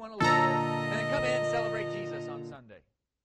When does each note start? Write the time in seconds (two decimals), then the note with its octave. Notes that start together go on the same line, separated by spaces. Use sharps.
0.21 A#2 D3 A4 D#5 A#5